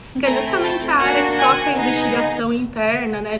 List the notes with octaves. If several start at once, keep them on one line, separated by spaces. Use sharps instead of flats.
A3 C4 E4 G#5 A#5
G5 A5
A#3 D4 F#4 F#5 G#5
F#5 G#5
B3 D#4 G#4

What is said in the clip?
Que é justamente a área que toca a investigação interna, né?